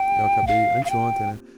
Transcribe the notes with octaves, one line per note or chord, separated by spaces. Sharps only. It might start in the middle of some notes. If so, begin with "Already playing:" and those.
Already playing: G5
F5
F5
G5